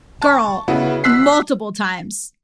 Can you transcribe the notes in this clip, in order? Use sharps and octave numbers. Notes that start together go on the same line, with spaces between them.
A5 C#6
C#3 B3 E4 F#4
E6 F#6 B6 C7